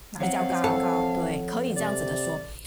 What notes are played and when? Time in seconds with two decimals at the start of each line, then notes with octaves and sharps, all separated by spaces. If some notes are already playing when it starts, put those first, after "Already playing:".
0.20 F2 C4 C#5 F5 F#5
0.64 A4
1.77 C3 D5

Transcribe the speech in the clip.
比较高，对，可以这样子的说。